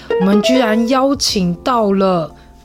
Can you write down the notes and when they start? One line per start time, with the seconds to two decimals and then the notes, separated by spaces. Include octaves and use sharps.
0.10 A#4
0.21 G#5
0.32 G#4
0.43 E5
0.54 B4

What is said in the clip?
我们居然邀请到了。